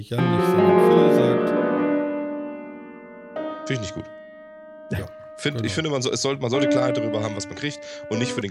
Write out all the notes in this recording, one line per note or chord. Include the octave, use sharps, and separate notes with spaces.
F3
F#3
G#3
G#3
A#3
D4
D#4
D4
B3
D4
D#4
D4
B3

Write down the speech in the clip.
Jan nicht, sondern Phil sagt. Finde ich nicht gut. Ja. Find, genau. Ich finde, man, so, soll, man sollte Klarheit darüber haben, was man kriegt und nicht für den